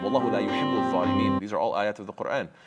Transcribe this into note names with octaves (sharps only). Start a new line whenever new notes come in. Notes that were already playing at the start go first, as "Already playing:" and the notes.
Already playing: G2 C4 G4
A#2 G4
C4
G4
G2 C4